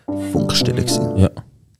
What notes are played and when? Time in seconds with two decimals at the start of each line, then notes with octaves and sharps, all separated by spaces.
0.08 G2
0.34 D3 G3
0.61 B2
0.87 A3 D4 F4